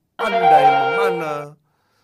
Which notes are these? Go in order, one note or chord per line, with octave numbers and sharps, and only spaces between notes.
A#4
F5
G5
C5
A#4